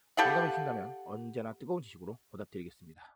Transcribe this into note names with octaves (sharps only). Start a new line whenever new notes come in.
G4 A4 F5 F#5